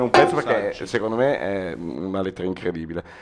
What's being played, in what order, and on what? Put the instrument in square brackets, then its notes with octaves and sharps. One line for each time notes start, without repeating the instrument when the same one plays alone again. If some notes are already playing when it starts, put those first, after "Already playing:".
[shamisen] C4 F4 F#4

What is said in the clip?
un pezzo perché passaggi. secondo me è una lettera incredibile.